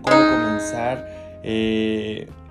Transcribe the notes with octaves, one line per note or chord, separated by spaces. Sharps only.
G#3 D#4